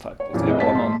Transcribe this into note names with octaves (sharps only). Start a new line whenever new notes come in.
C#5
F2 A#2 E3
G#3 B3 C4 D#5 E5
G#2 A5 B6
C6